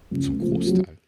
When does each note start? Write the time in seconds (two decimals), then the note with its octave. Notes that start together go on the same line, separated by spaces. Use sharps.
0.11 C#2
0.40 C#3 F3 A3
0.67 F#3